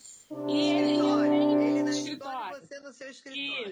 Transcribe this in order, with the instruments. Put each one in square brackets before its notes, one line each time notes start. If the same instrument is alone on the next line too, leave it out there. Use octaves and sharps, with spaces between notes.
[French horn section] C3 C4 D4